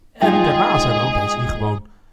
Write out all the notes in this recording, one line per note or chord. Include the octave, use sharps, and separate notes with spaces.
G#3 D#4 F4 G#4 D#5 G5